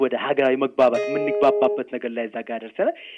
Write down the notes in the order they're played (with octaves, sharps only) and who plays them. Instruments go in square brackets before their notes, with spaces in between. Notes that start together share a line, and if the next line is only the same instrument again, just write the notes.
[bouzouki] G#4 D#5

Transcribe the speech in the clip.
ወደ ሀገራዊ መግባባት የምንግባባበት ነገር ላይ እዛ ጋር ደርሰናል።